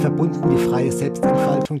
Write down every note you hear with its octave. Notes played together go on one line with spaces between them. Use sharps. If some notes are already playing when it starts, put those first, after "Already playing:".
Already playing: D3 F3 C4
F3 A#3 F4
D#3 G3 C4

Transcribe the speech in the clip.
verbunden die freie Selbstentfaltung